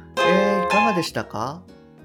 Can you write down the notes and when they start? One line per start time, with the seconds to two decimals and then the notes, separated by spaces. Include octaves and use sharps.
0.17 F4 G#4 C5
0.70 G#5 A5 C6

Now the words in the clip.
えー、いかがでしたか？